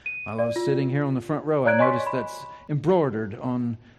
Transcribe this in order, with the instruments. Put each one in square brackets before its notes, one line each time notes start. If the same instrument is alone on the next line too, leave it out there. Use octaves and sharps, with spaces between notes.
[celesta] D#7
D5
F4
C#5 D5 A#5 F#6 G#6 D7
C#5 D#5 G#5 C6 C#6 B6
B5